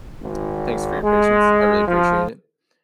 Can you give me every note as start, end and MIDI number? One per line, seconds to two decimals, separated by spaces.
0.22 1.02 32
1.03 1.84 56
1.87 2.26 53